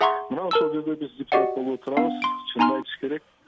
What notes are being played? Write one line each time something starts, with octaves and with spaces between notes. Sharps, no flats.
G#4 E5 F#5 A#5 C6 C#6
A#4 A5 E6
F#4 G4 D5 D#5 F#5
B3 D4 F5
C6 D7
D#4 G#5 A#5 C6 F6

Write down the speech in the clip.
мына ошол жерде биз депутат болуп отурабыз чынын айтыш керек.